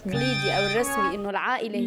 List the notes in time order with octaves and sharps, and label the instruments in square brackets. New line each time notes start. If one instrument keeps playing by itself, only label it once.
[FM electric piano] C#3 [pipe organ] G5 D#6 A6
[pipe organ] C#4 C#5 [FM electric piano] D#6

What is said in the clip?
التقليدي أو الرسمي إنه العائلة مم.